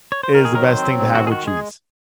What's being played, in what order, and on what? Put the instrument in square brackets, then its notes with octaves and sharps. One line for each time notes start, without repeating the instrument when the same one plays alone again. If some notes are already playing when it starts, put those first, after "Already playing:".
[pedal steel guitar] C#5
C5
[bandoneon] D#3 [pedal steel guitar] A#4
[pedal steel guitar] G#4
[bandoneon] F#3 [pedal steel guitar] A#4
[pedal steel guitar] C5
[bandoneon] C4
G#2
[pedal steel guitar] F#4
[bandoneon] D#3
[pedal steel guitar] G#4
F#4
[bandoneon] G#3 [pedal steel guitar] G#4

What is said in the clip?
is the best thing to have with cheese?